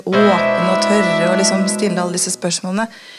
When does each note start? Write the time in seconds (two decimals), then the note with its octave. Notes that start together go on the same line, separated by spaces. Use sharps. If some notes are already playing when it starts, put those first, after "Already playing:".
0.13 B2 G#3 D4 E4 C5 E5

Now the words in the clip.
åpen og tørre og liksom stille alle disse spørsmålene.